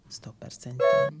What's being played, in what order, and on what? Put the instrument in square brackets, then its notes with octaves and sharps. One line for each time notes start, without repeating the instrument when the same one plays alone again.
[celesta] B4 E5 [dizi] C#5